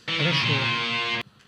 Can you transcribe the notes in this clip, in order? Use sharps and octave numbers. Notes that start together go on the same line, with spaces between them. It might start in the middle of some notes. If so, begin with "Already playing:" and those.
E3
D#3
C#3
A#2